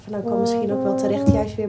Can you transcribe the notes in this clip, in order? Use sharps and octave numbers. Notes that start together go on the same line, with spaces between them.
A#3
C4
C#4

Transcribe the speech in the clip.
van nou ik kan misschien ook wel terecht juist weer